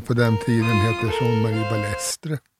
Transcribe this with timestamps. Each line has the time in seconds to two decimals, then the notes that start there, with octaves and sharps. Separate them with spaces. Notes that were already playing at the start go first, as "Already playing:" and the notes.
0.19 A#4
0.61 F4 D#6
1.07 A4 A#4
1.52 C5 F5